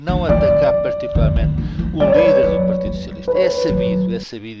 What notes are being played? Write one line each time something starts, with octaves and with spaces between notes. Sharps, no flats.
D3
C#3 D5
D3
D3
D3
E3
G3 D5
C#5
B4
C#5
F#3
G3
B4
C#5
B4
F#3